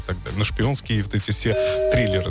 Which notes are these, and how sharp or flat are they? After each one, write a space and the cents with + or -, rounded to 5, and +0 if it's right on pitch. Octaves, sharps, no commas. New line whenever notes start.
G4 -40 D#5 +0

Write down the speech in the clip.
и так далее. На шпионские вот эти все триллеры,